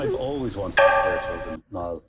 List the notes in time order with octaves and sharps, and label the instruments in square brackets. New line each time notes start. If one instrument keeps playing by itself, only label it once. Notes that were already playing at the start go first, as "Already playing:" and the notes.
[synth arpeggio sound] C#5 G5 A5 D6 G6